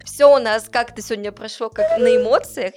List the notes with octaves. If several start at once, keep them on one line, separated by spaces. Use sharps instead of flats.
D#5
E5
B4